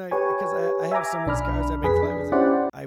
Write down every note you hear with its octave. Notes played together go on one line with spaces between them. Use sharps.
G4 B4 C#5 G#5
E5 G#5 A#5 D6
B1 D4 B5 F6
F2 G#4 B4 B6
D4
C#4 E4 G4 C5 D5 F#5